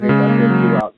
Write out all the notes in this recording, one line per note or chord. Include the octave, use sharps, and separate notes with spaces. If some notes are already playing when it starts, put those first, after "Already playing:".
Already playing: G#3
C#3
A#3
F#3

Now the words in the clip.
place I've been to out